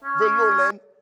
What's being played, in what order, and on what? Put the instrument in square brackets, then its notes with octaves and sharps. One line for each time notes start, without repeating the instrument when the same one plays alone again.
[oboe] C#4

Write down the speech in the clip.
the lowland,